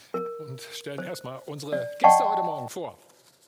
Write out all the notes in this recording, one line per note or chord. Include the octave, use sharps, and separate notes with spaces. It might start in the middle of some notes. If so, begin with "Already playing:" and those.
A#4
C5
D5
D5 D#5 F#5 G5 A5 C#6